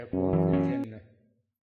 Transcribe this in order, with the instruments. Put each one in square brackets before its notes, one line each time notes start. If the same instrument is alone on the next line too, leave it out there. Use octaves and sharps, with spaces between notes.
[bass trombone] F#2 [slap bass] C#4
[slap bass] E3
C#4